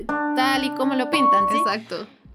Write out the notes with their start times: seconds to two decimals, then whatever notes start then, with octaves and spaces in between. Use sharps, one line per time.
0.09 D4
1.13 C#6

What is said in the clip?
tal y como lo pintan, ¿sí? Exacto.